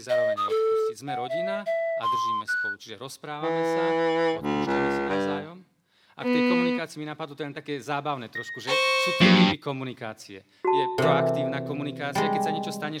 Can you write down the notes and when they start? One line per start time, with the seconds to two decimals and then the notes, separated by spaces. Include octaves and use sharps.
0.09 D#5
0.37 D#6
0.49 A4
1.07 F#5
1.29 E5
1.66 E5
2.02 C6
2.48 F#6
3.42 E3
4.40 D2
4.66 C#2
5.09 G2
6.22 B3
8.35 A#6
8.67 C5 C#6
9.21 G2 F3 F#3 A#3
10.65 F#4 A5
10.98 C3 E3 A4 A#4
12.15 G3 G#3